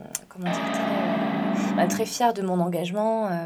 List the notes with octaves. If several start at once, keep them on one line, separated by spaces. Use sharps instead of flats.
G2 A3 C#4 D#5 G5